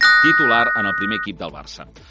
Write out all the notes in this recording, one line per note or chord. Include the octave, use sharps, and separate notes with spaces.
D#6 F#6 A#6